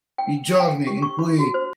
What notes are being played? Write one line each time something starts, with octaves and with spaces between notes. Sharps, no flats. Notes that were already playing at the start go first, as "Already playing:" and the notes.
G5
G5
G4
C#6
B5
F#4
C5